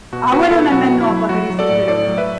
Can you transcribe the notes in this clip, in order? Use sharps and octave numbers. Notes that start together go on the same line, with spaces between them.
B2 F#4
B2 F#4 B4
B2 E4 A4
F#3 F#4
F#3
E4
F#3
F#3 F#4
F#3
A4 D5
A2
A2 A4 D5
F#3
B4 E5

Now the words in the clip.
ಅವನು ನನ್ನನ್ನು ಅಪಹರಿಸಿದ್ದರೆ